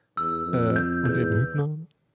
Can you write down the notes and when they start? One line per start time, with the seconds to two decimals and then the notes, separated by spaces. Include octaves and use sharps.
0.17 E2 E6
0.46 F2
0.76 G6
1.05 E2 G6